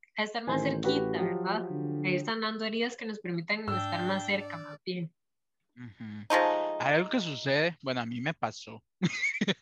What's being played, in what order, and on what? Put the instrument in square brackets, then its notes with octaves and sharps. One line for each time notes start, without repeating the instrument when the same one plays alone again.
[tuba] A1 [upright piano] D#3 C5 G#5
[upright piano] F#4 G4 B4
F3 F#3 G4
[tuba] D3
[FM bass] G#2 [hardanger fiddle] D4 G5 [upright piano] E6
[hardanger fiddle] D5
[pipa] F3 G#3 A3 D#4